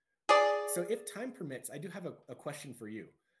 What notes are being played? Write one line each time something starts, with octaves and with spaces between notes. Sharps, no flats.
G#4 D5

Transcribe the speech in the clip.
so, if time permits, I do have a, a question for you